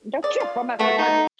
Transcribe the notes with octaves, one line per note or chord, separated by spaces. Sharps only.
G#4 D5
F4
A3 B3 F#4
D#4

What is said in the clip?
Da tror jeg jeg skal ta